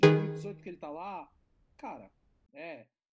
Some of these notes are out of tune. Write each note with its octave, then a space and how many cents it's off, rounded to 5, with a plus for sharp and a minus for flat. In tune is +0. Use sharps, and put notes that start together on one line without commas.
D#3 +0 G#4 -15 B4 +0